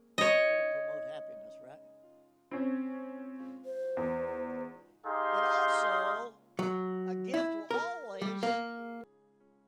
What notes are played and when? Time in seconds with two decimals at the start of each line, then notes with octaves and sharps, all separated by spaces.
0.18 C#5 D#5
2.51 C4 C#4
3.65 C5
3.97 E2
5.06 D#4 G4 G#4 F5 C6
6.59 F#3
7.34 E4
7.71 A#4
8.22 G3
8.43 A#3